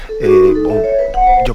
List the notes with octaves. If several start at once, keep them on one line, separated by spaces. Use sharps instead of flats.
A4
F#4
D#4
A4
E5
C#5
B4
F#5
C5